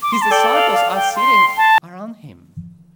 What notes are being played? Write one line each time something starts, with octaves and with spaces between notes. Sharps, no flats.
D6
C6
A5
A4 D5 G5
F5
F5
G5
C6
A5